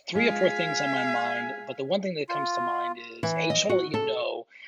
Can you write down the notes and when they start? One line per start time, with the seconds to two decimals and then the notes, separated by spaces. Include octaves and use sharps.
0.15 G#3 F4 F5 G#5 B6
2.29 F4
3.23 E3
3.50 D#5
3.70 F#4
3.94 A4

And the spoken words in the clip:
three or four things on my mind. But the one thing that comes to mind is hey, just want to let you know